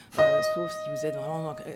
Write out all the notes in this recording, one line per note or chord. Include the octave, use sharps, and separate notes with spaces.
D#5